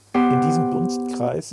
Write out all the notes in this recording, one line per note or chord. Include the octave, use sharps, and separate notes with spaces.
B3 G4 C5 F#5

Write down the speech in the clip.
in diesem Dunstkreis.